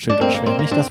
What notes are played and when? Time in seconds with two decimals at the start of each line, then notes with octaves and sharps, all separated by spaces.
0.10 D4
0.21 A#3 C4
0.34 A#3
0.46 A#3 C4
0.59 A#3
0.71 C4 D4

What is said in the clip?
Schild und Schwert. Nicht das,